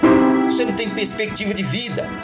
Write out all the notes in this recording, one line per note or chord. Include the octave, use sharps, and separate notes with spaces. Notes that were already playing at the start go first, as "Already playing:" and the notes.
C4 D#4 E4 G4 C5 C6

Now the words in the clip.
Você não tem perspectiva de vida.